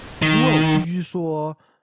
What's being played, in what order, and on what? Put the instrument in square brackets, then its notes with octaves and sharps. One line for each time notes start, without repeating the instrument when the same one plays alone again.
[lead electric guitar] D#3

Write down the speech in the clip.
因为我必须说，